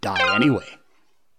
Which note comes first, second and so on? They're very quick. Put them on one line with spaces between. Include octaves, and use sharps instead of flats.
G5 C5 D#6 F6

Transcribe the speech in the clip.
die anyway,